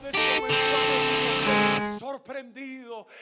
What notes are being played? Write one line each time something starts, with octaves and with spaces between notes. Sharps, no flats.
D#4 G4 A4
D3 C4
G#3